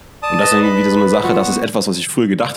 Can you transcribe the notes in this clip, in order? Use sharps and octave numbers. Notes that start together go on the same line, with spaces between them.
D5 A5 D#6
B4 D#5 A5
B5
F4 F#4
B3